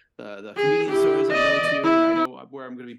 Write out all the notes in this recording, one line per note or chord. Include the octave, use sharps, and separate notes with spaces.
G#4
E4 G4
D5 D#5
E4